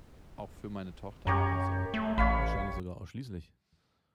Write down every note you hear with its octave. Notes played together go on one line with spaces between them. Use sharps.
F#2 G4 C#5 A#5
A3
A1 C#5 F5 B5